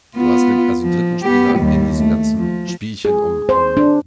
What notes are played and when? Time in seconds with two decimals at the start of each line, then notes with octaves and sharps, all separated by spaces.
0.16 B3 F4
0.83 F3
1.23 B3 G4
1.58 D#2 G3
1.99 A3
2.38 F3
3.05 G#4
3.49 C5
3.77 D4